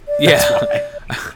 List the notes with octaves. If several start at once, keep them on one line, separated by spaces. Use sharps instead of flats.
D5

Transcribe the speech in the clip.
Yeah. Why.